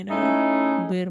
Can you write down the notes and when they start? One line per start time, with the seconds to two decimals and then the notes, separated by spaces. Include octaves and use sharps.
0.10 A3 C#4 D#4 E4 G#4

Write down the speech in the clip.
era ver